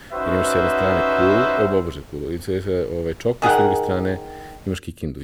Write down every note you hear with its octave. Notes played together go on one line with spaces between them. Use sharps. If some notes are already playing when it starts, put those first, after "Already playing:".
C#4 D#4 F#4 B4 C5 E5
D#3 G#4 A#4 F#5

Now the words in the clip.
Jer imaš s jedne strane kulu, o, bože kulu, i ovaj čoku, s druge strane imaš Kikindu.